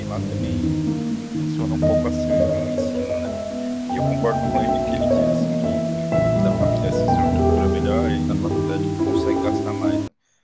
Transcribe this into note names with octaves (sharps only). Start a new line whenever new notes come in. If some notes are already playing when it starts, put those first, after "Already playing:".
Already playing: G#1
G2
E2
D#3
A#3
A#3
D#3
E2
E2 D#5
D#3
G2 D#5
C#5
D#5
B3
B3 C#5
B4
B3
D#5
G#3 E5
B3
B3
G5
C#3 D#5
E5
A#3
G5
B1 E5
G5
A#3 E5
E5
B2
D#5
C#5
E3 D#5
A#3
E3 E5
E3
A#1 E5
G3
E5
A#1 D#5
A#1
B4
E2 G5
E5
E1
G4
G#4
G3 G4
E2
D#3
G2
E4
D#3 G4
G2
C#4 E4
G4
E4
C#4 G4
E4
G4
G#2 E4
C#4
D#4